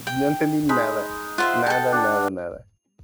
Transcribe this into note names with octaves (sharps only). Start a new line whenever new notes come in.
G5
G#3 D#4 B5
F4 C5 E5 F#5
A4 G5 A5
D4 F#5